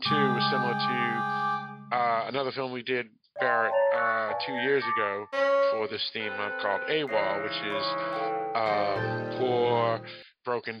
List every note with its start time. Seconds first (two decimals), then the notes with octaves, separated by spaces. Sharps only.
0.05 C#3 G3 G#3 G#4 G5 D6
3.36 D5 E5 G5 C6
3.70 C#5 A5 A#5 A6 F7
3.95 C#6 E6 F#6 A6 C#7
4.28 B4 D5 F5 G#5 A5
4.54 G6 G#6 A#6
4.80 A5 D6 A6 A#6 C#7
5.33 C#4
6.19 C4 A4 B4
7.08 G#2 C#3 E3 C#5 A#6 C7
7.70 C#5 B5 C#6
8.13 A4 F5 G5
8.66 D#3 G3 C5 D#5 A6 A#6 D7
8.96 A#2 A4 G5 G6